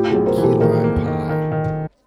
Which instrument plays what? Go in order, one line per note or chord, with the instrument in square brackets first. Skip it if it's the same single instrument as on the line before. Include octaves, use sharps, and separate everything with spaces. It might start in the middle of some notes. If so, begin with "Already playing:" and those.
Already playing: [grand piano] A2 [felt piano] F4 G4
[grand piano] B1 [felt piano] F#4 G#4
[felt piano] A#4 C5
[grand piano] E3
[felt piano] G4 A4
[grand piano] D#3 [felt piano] G#4 A#4
[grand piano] A#3
D#3
D#3
D#3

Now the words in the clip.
Key Lime Pie.